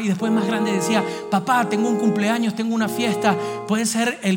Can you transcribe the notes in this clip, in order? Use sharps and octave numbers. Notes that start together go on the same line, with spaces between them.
F3 A#3 D#4 G#4
D#3 G#3 C4 G#4
A#2 G#3 F4 G#4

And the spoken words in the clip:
Y después más grande decía, papá, tengo un cumpleaños, tengo una fiesta, puede ser el